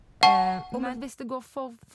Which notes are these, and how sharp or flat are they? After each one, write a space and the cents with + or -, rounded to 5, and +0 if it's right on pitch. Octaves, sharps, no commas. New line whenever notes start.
F#5 +0 A5 -20 C#6 +0